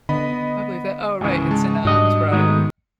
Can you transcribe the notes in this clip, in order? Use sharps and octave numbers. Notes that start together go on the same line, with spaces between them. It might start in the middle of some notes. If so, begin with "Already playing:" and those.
D3 B3 D#5 B5
C#2 G#2 C#3 E3
G#3 A5
G#2 G3 D4 F#4 D#5
D#3 G#3 A3 B3 D#4 F#4